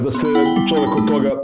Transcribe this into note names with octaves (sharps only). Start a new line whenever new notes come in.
B3 C6
B5
E4 F#5
G5
G3 G5
G5
D#4 A5
B5
A3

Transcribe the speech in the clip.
da se čovek od toga